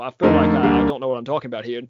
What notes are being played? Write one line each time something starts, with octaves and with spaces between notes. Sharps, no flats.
F2 D3 A3 D#4 A#4
D2 D3 G3 A#3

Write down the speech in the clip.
I feel like I, I don't know what I'm talking about here.